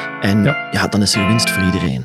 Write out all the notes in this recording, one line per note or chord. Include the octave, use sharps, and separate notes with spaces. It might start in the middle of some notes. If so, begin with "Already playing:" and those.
Already playing: C#3 E3 A3 D4 F#5
F5
F3 A3 C4 F5
G5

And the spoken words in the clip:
En ja, dan is er winst voor iedereen.